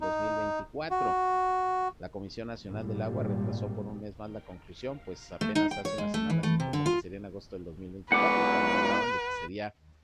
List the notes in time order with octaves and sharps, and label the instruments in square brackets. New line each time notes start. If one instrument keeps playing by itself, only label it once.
[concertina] D#4
F#4
[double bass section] G#1 A#2 G3
[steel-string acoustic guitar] A3
D#4
G5
C#5
G#3
A3
E3
A3
C3
D3
F4
[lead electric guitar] G#2 B2 [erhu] B4 [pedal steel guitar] F#5 D6